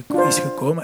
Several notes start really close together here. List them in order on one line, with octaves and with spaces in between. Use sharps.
D4 F4 C5